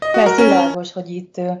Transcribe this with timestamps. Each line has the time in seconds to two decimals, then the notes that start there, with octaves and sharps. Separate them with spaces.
0.02 D#5
0.14 F#4
0.26 A#4
0.38 C#4